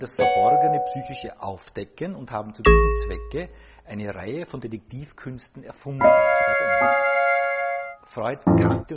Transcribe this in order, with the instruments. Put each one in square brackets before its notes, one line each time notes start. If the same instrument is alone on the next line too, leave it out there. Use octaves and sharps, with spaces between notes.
[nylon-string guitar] B4 C#5 F#5
[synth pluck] A1 G#4 C#6 A#6 E7
[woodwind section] C#5 F5 [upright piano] D#5 B5
[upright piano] G#5 D#6
[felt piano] A1 F2